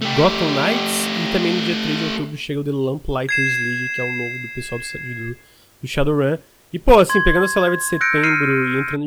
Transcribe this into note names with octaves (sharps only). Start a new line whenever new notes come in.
A3 G4
G#6 C7 E7
C6 G#6
E6 F#6 G6 A#6 C#7 D7
F6 C7 C#7 D#7